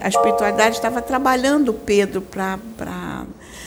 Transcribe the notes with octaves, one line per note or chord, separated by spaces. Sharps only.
A#4 C#5 F5 G#5 A#5 D6